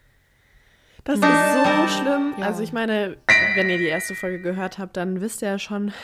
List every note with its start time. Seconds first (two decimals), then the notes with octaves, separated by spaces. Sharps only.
1.22 D4 D#4 A#4 A5
1.64 G3 C4 A#4
3.29 A#6 B6 D7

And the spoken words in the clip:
Das ist so schlimm. Ja. Also ich meine, wenn ihr die erste Folge gehört habt, dann wisst ihr ja schon,